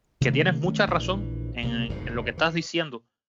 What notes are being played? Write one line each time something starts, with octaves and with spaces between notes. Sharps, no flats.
C3 D#3 A3 A#3
D#3 A3 C#4
A#1 E3
B1 C3 F3 A#3
F1 D#2 G#2 B2
E3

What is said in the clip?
que tienes mucha razón en, lo que estás diciendo,